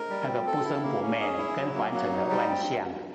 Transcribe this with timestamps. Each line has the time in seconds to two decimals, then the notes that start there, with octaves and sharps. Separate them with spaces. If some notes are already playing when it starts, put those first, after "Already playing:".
Already playing: A#4
0.10 G3
0.27 C4
0.47 A4
0.65 E4
0.83 A#3
1.02 C#4
1.20 G#4
1.38 E4
1.56 F#3
1.75 A#3
1.94 F#3
2.12 D#4
2.30 G3
2.48 C4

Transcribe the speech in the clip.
那个不生不灭，跟凡尘的万象，